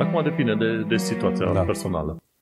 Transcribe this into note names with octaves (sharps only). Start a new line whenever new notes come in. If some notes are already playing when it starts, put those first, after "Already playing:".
Already playing: E3 G3
F#3 A#3
E3 G3